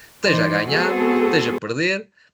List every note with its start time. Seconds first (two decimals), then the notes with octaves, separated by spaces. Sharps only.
0.24 E3 D#4 C5 D5
0.70 G#3 B3 C4 F#4 G#4 A4